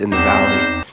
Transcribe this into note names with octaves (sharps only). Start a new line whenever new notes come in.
E2 C4 D#4 C5 D6 A#6 E7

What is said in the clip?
in the valley.